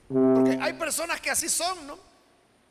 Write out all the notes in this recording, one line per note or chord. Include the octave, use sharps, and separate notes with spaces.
C3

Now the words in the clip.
porque hay personas que así son, ¿no?